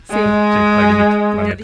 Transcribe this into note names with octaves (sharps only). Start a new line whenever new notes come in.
G#3